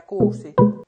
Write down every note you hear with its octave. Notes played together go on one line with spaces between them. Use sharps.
B2 G#3
B2 G#3 B4